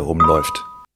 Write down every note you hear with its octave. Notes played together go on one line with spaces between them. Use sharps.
B5 D#6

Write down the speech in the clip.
rumläuft.